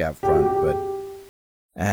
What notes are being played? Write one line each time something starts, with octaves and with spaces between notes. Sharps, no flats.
G4
F#4
G4
G4
G4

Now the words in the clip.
out front, but I